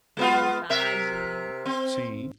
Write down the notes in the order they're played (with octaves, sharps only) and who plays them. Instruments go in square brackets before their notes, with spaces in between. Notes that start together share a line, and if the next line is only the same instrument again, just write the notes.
[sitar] G#3 B3 F4
C3 A#4 E5
C4